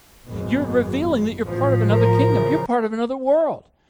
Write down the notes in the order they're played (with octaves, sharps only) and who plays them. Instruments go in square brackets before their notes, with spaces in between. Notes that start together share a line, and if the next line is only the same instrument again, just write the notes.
[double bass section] G#1 F#2 B2
A1 F3
[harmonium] A#4
[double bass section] C#3 E3 F3